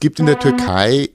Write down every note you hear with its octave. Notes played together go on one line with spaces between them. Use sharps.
B3